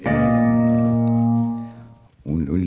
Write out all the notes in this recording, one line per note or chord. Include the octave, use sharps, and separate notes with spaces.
A#2 A#3 D5 D#5